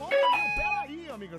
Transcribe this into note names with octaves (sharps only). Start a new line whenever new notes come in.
C#5
B5
G#5